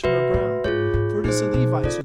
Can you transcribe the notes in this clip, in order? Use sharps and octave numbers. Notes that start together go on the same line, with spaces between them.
C3 F#4 B4 E5
A2
G#2 F4 G#4 C#5
G#2
A#2 D#4 G#4 C5
B2
C#3 F4 A4 D5